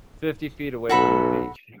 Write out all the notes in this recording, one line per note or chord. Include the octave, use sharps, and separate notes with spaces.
B1 F#4 A4 B5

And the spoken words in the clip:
50 feet away from the beach.